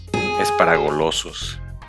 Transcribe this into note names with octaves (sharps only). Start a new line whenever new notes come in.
G#4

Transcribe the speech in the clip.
es para golosos,